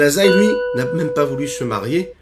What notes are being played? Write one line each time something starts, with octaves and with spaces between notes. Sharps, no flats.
B4 F#6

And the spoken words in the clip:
Azaï, lui, n'a même pas voulu se marier